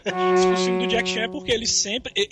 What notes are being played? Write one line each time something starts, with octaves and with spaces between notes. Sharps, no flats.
F#3 F#4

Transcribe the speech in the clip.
Os filmes do Jack Chan é porque ele sempre,